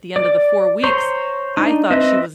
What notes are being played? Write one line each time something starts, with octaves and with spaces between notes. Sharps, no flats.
D5
C5 C#5 A#5 C6
D4 D#4
C4 B4 D#5 E5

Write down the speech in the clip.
the end of the four weeks, I thought she was